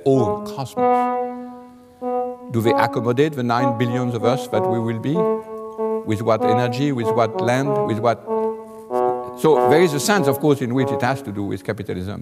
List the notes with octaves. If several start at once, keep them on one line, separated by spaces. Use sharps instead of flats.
G#3
B3
B3
C#4
C#4
B3
B3
F#3
A3
A3
B3
A3
F#3
G#3
A3
B2
B2
C#3
C#3